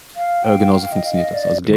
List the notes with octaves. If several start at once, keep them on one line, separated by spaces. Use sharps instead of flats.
F5
G5
F5
D#5
F5
D#5
D5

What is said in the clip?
Äh, genauso funktioniert das. Also Genau.